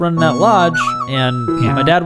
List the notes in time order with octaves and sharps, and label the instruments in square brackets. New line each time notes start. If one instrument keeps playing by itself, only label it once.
[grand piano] B2 [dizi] C#6
[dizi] F#6
C#6
E6
C#6
E6
[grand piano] E3
C#3